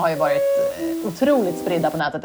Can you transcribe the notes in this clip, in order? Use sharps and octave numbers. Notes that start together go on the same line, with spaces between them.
C#5
E4
B3 C4 D#4 G4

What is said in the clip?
har ju varit eh, otroligt spridda på nätet.